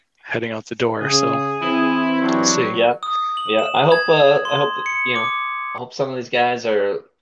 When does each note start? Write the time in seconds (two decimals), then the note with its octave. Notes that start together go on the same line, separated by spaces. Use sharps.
1.01 C#3 G#4
1.62 E3 C4 E4
2.21 G2 F#3
3.03 D#6
3.37 F#7
3.59 E7
3.92 G#6
4.45 C6
4.86 C#7
5.16 D6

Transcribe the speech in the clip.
heading out the door. So we'll see. Yeah, yeah. I hope. Uh, I hope you know. I hope some of these guys are